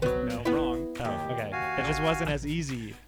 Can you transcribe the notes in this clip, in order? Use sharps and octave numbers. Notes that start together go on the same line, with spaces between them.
F#3 B3
B3 E4
D#2 G4
F#4 F5 G#5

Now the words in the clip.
no, no, wrong. Oh, okay. It just wasn't as easy.